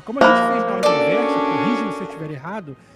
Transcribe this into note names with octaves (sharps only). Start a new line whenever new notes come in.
F3 A#3 C5 B5
C#4 D4 F#4 A4 D5